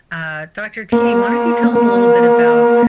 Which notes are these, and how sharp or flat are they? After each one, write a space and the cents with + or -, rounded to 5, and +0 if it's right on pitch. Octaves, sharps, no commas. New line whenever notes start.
A#3 +25
A#3 +30